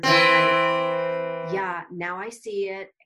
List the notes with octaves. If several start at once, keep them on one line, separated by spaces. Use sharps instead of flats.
E3 C4